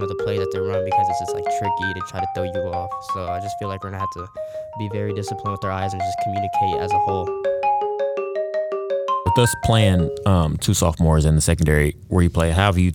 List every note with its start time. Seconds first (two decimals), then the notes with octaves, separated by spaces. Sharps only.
0.01 G4
0.19 A#4
0.37 G4
0.56 A#4
0.74 C#5
0.92 G#5
1.10 F5
1.28 G#4
1.46 F5
1.65 A#5
1.82 G6
2.01 D#6
2.19 G5
2.37 C5
2.55 C5
2.73 G5
2.91 C#6
3.09 C#6
3.27 F5
3.46 F5
3.64 C6
3.82 D#6
4.00 C6
4.19 D#6
4.37 D#5
4.54 D#5
4.73 A#5
4.91 A#4
5.09 G4
5.28 G5
5.46 C#6
5.63 C#6
5.82 G5
6.00 F5
6.18 F5
6.36 F5
6.54 G#5
6.73 G#4
6.91 G#5
7.09 G4
7.27 G4
7.45 C#5
7.63 G#5
7.81 G#4
7.99 C#5
8.17 G4
8.35 D#5
8.54 D#5
8.72 G4
8.90 C#5
9.08 C6
9.27 A#5
9.44 G6
9.63 F5
9.81 C#5
9.99 G#4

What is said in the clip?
of the plays that they run because it's just like tricky to try to throw you off. So I just feel like we're gonna have to be very disciplined with our eyes and just communicate as a whole. With us playing um, two sophomores in the secondary where you play, how have you